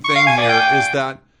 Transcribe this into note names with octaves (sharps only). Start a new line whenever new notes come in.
C#6
F5
G#5
D5
G5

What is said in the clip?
thing here is that